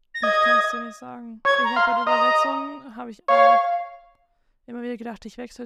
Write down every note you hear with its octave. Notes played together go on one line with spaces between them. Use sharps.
A#6
D#5 G#6
C#5 G#6
A#5
F5 C6
C6
D#5 A#5
C#5 F5